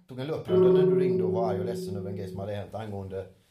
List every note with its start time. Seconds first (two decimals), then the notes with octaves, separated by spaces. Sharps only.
0.48 F3 E4 F#4 G4 D#5